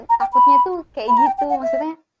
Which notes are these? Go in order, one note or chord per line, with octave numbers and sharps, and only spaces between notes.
A#5
G5
B5
B5
A#5
G5
G5
F#5
E5